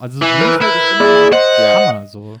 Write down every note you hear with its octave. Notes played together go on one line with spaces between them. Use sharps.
E3
A#4 B4
E4 B5
A#3 G#4 D5
C5 D#5 F#5